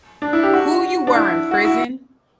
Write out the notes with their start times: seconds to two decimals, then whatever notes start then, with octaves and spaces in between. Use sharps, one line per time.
0.22 D4
0.33 E4
0.43 G4
0.53 F#4
1.07 D4
1.16 E4
1.51 F#4
1.65 E4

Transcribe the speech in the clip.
who you were in prison